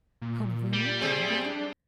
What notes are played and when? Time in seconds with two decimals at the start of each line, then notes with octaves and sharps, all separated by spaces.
0.21 A#2
0.73 G3
1.00 A3 C4 G#4
1.46 D4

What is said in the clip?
không vướng cảm giác,